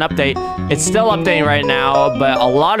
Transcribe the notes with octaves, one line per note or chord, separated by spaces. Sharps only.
F2
F#4
F#2
D#3
F#3
E3
D4
G#2
B4
D#5
C4
D5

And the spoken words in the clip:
update. It's still updating right now, but a lot